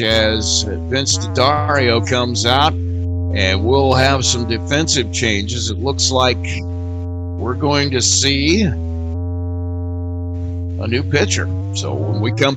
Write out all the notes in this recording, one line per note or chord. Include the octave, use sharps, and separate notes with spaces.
E2
F#2
G2
F#2
G2
F#2
G2
F#2
G2
F#2
G2
F#2
G2
F#2
G2
F#2
F2
F2
F#2
E2
F2
F#2
G2
G#2
A2